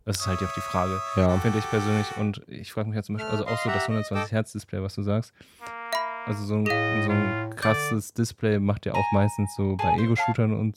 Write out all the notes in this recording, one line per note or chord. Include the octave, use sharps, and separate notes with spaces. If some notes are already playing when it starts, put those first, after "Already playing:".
C#5 E5 D#6
F#4 G4 A4
A3 F6
D#5 F5 C6
G4 E5 F#5 A#5
D#5
A4 D#5 G5 D6 E6
A#3
E5 B5
A2 G#4 D#5 F5
F4
D3 D5 G6
G#5 A#5
G#4 G#5 A5
C5
C#5 F5 A5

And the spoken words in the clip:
Das ist halt die auf die Frage, Ja, finde ich persönlich. Und ich frage mich ja zum Beispiel, also auch so das 120 Hertz-Display, was du sagst. Also so ein, so ein krasses Display macht ja auch meistens so bei Ego-Shootern und